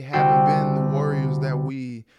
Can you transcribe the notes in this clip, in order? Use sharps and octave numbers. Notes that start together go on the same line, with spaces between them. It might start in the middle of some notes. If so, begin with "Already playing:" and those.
C2 D3 F#4 G5 E6 C7